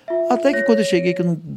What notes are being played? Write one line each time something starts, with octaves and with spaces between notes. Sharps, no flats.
F4 E5
C#5 A#6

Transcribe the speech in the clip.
Até que quando eu cheguei, que eu não,